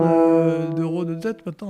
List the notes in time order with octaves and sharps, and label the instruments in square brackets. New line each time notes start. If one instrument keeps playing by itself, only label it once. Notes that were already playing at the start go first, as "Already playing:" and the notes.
Already playing: [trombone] E3